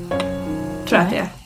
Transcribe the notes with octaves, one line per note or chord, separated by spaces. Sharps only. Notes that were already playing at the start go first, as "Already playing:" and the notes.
Already playing: F3
F#2 C#5
D#3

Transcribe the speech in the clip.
Tror jag att det är.